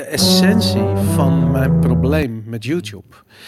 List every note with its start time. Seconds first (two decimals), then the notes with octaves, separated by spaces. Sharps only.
0.18 G2 F#3
0.77 G3
1.06 E3
1.34 E2 C#3
1.63 E3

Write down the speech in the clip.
essentie van mijn probleem met YouTube.